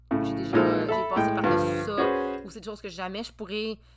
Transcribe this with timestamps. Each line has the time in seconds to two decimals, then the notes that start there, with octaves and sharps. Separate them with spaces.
0.11 A2 C#3
0.53 A#2 F3 G#3 D#4 E4 A4
0.89 A4 E5 B5
1.16 A2 G#3 G5
1.44 G2 D3 F3
1.98 C#4 F#4 G#4 B4 C5